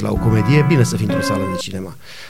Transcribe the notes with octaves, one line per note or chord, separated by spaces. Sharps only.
F3 B3 C#4 D4 E4
C#4 C5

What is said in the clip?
La o comedie e bine să fii într-o sală de cinema.